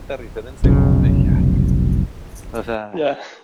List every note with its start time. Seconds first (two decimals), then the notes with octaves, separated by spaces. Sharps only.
0.64 F1 B1 C#3